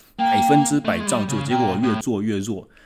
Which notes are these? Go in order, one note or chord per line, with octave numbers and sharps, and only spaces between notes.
A#3 G5
A3
G#3
G3
C#3
A#2 G5
A2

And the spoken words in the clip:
百分之百照做，结果我越做越弱？